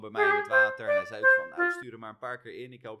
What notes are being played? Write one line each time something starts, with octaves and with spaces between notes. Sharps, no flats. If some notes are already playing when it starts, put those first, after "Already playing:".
G#4
G4
G#4
C5
D5
C5
F4